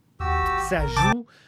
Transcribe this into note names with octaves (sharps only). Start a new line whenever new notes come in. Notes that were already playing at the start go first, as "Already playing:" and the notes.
D#2 F#4 G4 E6
G#1
A1 A#4
C3 C4 G5 A5 D6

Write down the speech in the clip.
ça joue